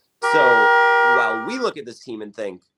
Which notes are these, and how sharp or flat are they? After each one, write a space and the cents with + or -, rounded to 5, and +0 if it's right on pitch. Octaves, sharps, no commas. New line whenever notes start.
G4 +0 A#4 +30